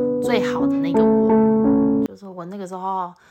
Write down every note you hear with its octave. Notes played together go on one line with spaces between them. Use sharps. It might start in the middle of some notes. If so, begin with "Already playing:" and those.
Already playing: B3 D4
B3
C#4
A3
A3
C#4